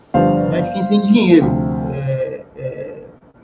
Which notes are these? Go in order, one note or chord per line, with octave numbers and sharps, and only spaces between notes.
G1 G2 F3 C5 F5
D2 C3 F3